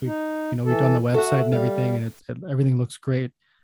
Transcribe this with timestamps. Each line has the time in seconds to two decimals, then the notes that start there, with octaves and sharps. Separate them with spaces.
0.06 D#4
0.66 E3 A4
1.14 F#4 A4 E5 F#5
1.52 G3 F5